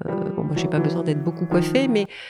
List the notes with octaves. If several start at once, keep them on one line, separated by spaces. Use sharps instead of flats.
F3 G3
E3 F#3
E3 F#3
D#3 F3